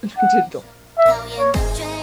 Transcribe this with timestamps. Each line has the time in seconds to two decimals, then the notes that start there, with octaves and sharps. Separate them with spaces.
0.18 F#5
0.98 E5
1.39 C#5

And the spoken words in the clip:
就这种。讨厌的赘